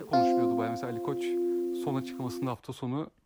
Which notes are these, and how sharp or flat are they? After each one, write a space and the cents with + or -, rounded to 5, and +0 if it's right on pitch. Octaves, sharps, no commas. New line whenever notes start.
C4 +0 F4 +0